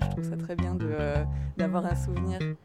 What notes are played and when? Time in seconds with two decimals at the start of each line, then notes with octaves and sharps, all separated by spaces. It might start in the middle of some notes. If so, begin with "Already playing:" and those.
0.01 F#1
0.17 E3
0.58 F2
0.80 A2
0.98 D2
1.15 C#2
1.59 F#3
1.90 C2
2.16 F2
2.40 D#3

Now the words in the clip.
Je trouve ça très bien d'avoir un souvenir